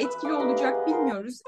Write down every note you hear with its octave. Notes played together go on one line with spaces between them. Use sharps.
B4 E6
A3 D4 F5 D6
D#4 G4 B4 D#5
G#4
B3
A#4 C5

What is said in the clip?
etkili olacak bilmiyoruz